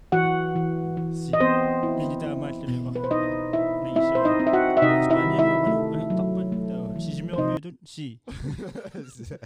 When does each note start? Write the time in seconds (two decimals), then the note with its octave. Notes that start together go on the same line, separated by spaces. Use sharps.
0.12 E3 F#4 F#5
0.56 E3
0.97 E3
1.33 D#5
1.40 B3 C4 C5
1.83 E4
2.26 E4
2.68 B2
2.96 B4
3.04 C5
3.11 D#4 E4 D#5
3.53 E4 E5
3.96 C4 E4 E5
4.15 C5
4.25 D#4 D#5
4.40 C4
4.47 E5
4.53 F#4 F#5
4.77 E5
4.82 C3 D#4 D#5
5.10 E4 E5
5.24 D#3
5.39 E4 E5
5.67 A3
6.10 F#3
6.52 A3
6.96 E3
7.33 C5
7.38 C3 D#4 D#5